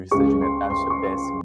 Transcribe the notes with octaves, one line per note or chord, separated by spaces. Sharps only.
C#2 C#3 G#3 C#6
C6
C6
C#6